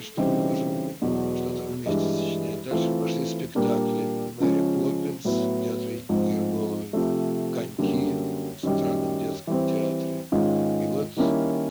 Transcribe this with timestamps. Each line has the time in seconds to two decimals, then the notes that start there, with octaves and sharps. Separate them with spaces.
0.17 C#3 E3 G3 C4 D#4
1.02 E2 B2 F#3
1.86 G2 E3 G#3
2.71 E3 A3 C4 F4
3.55 A#2 G3 A#3 D4
4.40 C#3 F3 G#3 C#4
5.25 A2 F#3 B3 E4
6.09 G#2 F3 G#3 C4
6.93 C3 F3 A3
7.78 F#2 D3 G3 A#3
8.63 F#2 D#3 G3
9.47 E3 G3 C4
10.32 G#2 D#3 G#3 C#4 F4
11.17 D#3 G3 A#3 C#4 E4